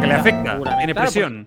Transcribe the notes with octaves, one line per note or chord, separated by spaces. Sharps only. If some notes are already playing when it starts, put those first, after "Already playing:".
Already playing: A2 F3 A#3
E5
A5
G5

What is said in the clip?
Porque le afecta, seguramente. tiene Claro, presión.